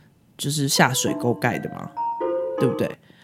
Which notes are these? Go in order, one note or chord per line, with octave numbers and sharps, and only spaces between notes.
B4 B5
D4 D#4 E5 C6
C#5 F5
A#5
F4 F#4 A4 C5
D#4 A#4 G#5 C6 D6 D#6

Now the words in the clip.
就是下水沟盖的吗？对不对？